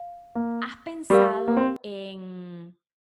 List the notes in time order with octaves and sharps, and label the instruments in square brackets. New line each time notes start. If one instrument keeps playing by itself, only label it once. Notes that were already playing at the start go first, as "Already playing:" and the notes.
Already playing: [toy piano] F5
[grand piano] A#3
[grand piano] G3 [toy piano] G4 A#4 F5
[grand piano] A#3
C4